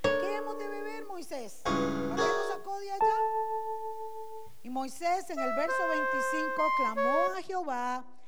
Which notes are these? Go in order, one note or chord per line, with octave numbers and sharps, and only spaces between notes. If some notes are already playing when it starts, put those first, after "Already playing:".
D4 A4 A#4 C#5
C#2 G2 E3 F4 D#5 C#6
F#4 G#4 A#4 C#5 D5 E5
A4 A5
E5
C5
C6
C#5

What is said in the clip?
¿qué hemos de beber, Moisés? ¿Para qué nos sacó de allá? Y Moisés en el verso 25 clamó a Jehová